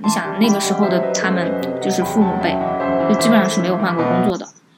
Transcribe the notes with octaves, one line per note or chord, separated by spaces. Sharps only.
E3 A5 C6
G3
E3 G5 B5
G3 D#5 F#5
F#3 C5 E5
F#3 B4 D#5
F#2 A4 C5
F#2 B4 D#5
C3 B4 D#5
F#3 D#5 F#5
E2 G5 B5
F#3 F#5 A5
F#2 E5 G5
E3 D#5 F#5
F#2 C5 E5
E3
E3 C5 E5
A3
E3
E3
B2 B4 D#5